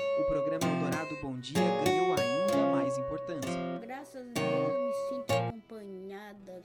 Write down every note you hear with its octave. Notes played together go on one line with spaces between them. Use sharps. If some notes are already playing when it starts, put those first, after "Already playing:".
Already playing: C#5
C3 F3 C5
C5
A#2 F#3 G#4
F#4
C#5
C#3 F3
C3 F3
C3 D#3 F#3 C#5
A#2 F3 C#5